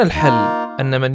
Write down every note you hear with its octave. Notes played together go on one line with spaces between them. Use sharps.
A#3 D#4 F4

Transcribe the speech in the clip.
الحل أن من